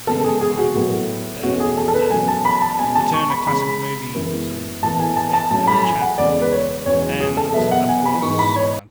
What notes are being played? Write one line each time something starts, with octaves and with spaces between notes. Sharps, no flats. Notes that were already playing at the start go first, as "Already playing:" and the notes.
C#3 G#3 B3 A4
G#4
G#4
F#4
A2 F#3 B3
E2 B2 A3 C#4 F#4
G#4
A4
A4
B4
B2 F#3 A3 C#4 G#5
A5
B5
A5
B2 G#3 C#4 G#5
A5
C#6
B5
C#3 G#3 C#4 B5
F#2 E3 G#3 B3
A2 E3 B3 A5
G#5
A5
A5
A2 F#3 A3 C#4 A5
B5
G#5
F#5
E2 C#3 G#3 C#4 D5
B4
C#5
E2 B2 G#3 C#4 C#5
G#4
A4
B2 F#3 B3 E5
F#5
G#5
B5
G#2 E3 B3 C#6
B5
C#5